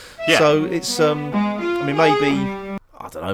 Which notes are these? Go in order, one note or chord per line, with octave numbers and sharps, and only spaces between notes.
E5
F#3
B3
G#3
F4
G#4
G3